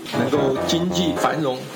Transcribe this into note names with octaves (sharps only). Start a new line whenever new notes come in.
A2 C#3 D4 G#5 A#5
C#2 D#3 G3 C#4 C#5 G5
F2 E3 D#4 D5
F2
F#4 G#4 A4 C5 C#5 D#5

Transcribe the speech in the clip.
能够经济繁荣，